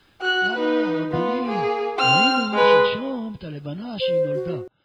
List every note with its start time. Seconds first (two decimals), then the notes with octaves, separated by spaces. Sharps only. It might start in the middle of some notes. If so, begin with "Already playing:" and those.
0.21 F#4 F#6
0.54 D#4 B4
1.12 B3 F4
1.45 A#3 G#4
1.97 C4 F6
2.53 G#3 B4
4.00 C5
4.34 F#4